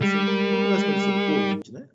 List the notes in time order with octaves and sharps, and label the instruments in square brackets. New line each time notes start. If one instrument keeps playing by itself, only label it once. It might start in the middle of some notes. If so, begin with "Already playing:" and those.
[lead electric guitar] G3 [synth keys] G#3
[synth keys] A#4
A#4
G#3
G#3
D#4